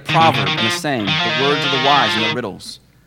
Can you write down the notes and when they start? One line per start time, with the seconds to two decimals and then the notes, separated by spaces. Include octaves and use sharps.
0.09 D#3
0.21 A#2
0.35 C#3
0.47 D#3
0.58 F3
1.08 D#3
1.19 F3
1.29 D#3
1.41 F3
1.52 D#3
1.64 F3
1.74 D#3
1.85 F3
1.96 D#3
2.08 F3
2.19 D#3